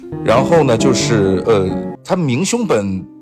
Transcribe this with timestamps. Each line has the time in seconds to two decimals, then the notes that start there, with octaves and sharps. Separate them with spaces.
0.12 D#3
0.35 G3 A#3 C#4 E4
0.56 D#3
0.79 G3 A#3 C#4 E4
1.00 D3
1.22 F#3 A#3 C#4
1.44 D3
1.67 F#3 A#3 C#4